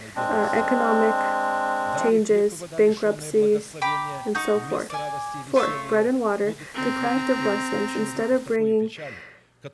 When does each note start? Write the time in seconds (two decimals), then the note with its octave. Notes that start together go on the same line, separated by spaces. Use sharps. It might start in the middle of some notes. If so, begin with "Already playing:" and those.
0.16 G#3 C4 D4
3.82 G5 A#5 B5 D6
4.35 D#4 F#4 G6
4.90 D5 G#5
5.56 A3 F4 C#5 E6
6.74 C4 A#5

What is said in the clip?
uh, economic changes, bankruptcies, and so forth. Fourth, bread and water deprived of blessings instead of bringing